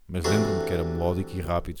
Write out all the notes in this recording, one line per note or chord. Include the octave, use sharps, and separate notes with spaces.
C3 E3 A3 D4 F#4